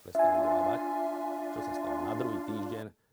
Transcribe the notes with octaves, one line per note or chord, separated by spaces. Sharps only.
D4 F4 E5 G#5